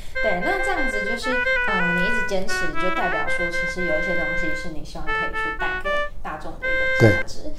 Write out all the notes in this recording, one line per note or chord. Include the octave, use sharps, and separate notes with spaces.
C5
C5
C5
C5
C5
C5
A4
B4
C5
B4
A4
B4
F#4
E4
E4
F#4
A4
C5
C5
C5
C5
A4
A4
F#4
D5
C5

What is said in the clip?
对，那这样子就是，呃，你一直坚持，就代表说，其实有一些东西是你希望可以去带给大众的一个价值。